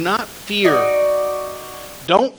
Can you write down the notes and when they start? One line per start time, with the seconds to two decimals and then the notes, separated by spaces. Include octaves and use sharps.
0.64 D#4 F#4 D5